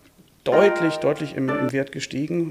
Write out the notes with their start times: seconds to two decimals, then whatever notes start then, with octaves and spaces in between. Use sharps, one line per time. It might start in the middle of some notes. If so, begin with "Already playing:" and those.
0.52 F4 A#4 D#5 G5
1.48 D4 A4 D5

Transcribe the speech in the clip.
deutlich, deutlich im, im Wert gestiegen.